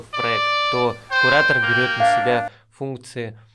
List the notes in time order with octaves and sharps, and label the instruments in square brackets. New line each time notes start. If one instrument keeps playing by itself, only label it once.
[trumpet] D5
[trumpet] C5 [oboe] G5
[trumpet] A#3
[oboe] D4 [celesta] F5